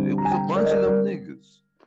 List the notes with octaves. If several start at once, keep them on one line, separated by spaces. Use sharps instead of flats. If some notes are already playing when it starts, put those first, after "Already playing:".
Already playing: D3 G3 C4
A#5
G#5
G5 A#5
A#4 D5
D#5
A#4 D5
A#4 D5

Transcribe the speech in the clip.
It was a bunch of them niggas.